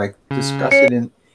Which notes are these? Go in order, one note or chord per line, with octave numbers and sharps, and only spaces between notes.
C#3
C#4 C#5 C#7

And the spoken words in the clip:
I discuss it in,